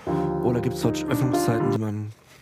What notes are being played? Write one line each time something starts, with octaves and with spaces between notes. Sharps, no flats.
D#2 D3 F3 F4
D#4
D4
F4
D3 G3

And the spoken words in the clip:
Oder gibt es dort Öffnungszeiten, die man